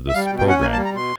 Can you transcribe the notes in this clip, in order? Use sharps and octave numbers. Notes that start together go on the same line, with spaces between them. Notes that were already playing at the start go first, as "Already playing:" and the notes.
E5
G3 F5
G5
B2
G5
C#4 F#5
A#3 G#5
A5
G3
A#5
B2 C6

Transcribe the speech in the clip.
this program,